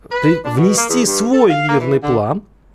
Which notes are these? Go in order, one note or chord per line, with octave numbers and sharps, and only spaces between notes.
B4
D4
B2
A#3
E2
G2
A4
F5
A#3
E3
D3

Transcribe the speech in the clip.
внести свой мирный план